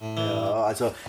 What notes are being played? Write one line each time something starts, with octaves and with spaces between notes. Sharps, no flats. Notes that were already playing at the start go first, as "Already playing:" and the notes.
Already playing: A2
E3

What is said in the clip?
Ja, also